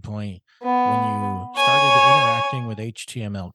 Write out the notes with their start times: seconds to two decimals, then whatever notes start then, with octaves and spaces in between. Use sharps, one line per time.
0.62 B3
1.57 C#5 G#5